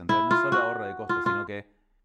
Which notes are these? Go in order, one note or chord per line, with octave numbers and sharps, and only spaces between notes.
E4
F4
F#4
F4
F4